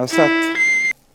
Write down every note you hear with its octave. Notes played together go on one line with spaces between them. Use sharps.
E4
C7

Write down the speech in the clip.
jag satt